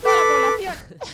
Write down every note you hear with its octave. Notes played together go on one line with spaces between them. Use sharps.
A4 B4 D6